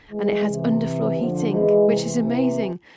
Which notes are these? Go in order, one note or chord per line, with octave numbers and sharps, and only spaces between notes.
E3 G#3
C3 E3
D3 F3
E3 G#3
C3 E3
C3 E3